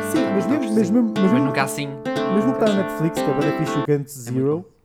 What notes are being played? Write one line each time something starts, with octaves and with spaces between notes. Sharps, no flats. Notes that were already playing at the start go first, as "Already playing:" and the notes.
Already playing: A3 D4
C4 E4
A3 D4
C4
A3 D4
A3 D4
G3 C4
C4 E4
A3 D4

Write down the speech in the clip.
Sim, está mas, está mesmo, mas, mesmo, mas, Mas mesmo, nunca assim. mesmo que nunca está na assim. Netflix, que é o Gantz É muito Zero.